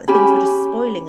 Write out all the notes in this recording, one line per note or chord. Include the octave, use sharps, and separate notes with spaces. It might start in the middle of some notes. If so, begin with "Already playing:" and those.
C#4 G4 B5